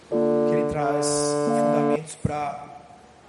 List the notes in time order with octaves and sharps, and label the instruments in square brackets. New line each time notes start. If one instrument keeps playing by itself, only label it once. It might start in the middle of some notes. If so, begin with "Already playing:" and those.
[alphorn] D3 [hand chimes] A#3 F4 A4 D5
[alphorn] D3
[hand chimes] A#3 D4 A4 D5 F5